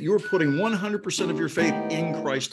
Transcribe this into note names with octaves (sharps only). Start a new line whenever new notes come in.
F#6
D#2 G4
A2 D#3 G#3 A3 B3 G4 G5